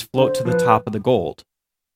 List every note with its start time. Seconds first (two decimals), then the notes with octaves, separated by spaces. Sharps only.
0.15 D3 C5
0.45 F3 B4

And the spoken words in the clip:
float to the top of the gold.